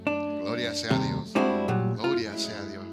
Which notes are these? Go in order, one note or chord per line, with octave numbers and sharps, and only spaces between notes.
D4
D#2 C3 G3
G3 G#3 C4 D4 E4 F#4
A#2 F#3 G3
F4